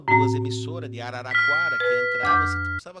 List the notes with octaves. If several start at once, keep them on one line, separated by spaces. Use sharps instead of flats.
A2 C4
F6 B6
B4
F2 D6 G6